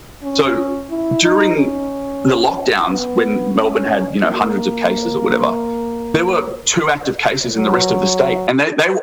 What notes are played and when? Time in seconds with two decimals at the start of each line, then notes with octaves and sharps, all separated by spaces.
0.23 C#4
0.90 E4
1.23 D#4
1.57 C#4
2.90 B3
3.57 C#4
4.23 A#3
7.56 F#3